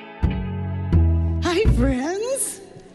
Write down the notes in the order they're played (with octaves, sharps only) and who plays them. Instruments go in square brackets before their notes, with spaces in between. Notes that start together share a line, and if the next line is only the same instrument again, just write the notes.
[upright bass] F#2 C#3
E2
A#1 C#3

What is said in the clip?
Hi, friends.